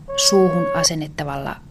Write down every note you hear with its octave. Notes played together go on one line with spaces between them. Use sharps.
C#5